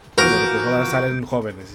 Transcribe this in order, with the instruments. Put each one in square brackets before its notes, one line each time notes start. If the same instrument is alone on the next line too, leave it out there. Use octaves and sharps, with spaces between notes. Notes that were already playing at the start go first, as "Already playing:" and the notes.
[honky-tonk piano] E3 F3 B3 [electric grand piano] F#4 [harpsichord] A#4 [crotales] G6 D7